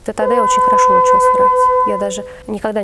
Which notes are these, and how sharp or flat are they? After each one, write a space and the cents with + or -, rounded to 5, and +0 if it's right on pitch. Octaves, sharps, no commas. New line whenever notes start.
B4 +40